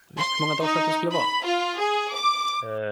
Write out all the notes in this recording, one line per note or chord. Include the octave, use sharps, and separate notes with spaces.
C6
D#4
B5
F4
G#4
D6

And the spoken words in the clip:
Just. Hur många dagar sa du att du skulle vara? Eh,